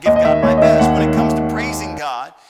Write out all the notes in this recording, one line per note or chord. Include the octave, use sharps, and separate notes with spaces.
D#2 D#5
D#5
D#3 E5
D#2 C#5
D#5
D#3 E5
D#2 F#5
D#3
D#2